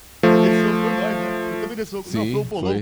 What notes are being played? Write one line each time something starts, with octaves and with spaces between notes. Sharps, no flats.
F3 A3